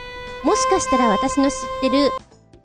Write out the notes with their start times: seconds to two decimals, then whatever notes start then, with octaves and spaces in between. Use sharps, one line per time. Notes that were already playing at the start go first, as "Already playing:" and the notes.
Already playing: B4
0.43 C5
0.86 C5
1.30 C5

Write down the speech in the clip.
もしかしたら私の知ってる、